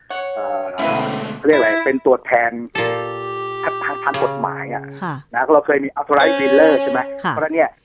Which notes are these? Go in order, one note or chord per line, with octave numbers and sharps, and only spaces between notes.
C#5 F#5
B2 D3 G#3 A3 C#4 E4 B4 C5
E4
A#2 G4 A4
C#3
C#4 C5 C#5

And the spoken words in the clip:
เออเรียกอะไรเป็นตัวแทนทางทางกฎหมายอะ นะเราเคยมี authorized dealer ใช่ไหมเพราะฉะนั้นเนี่ย